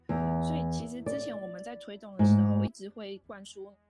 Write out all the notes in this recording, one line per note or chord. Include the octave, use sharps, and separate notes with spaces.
E2
D5
G#2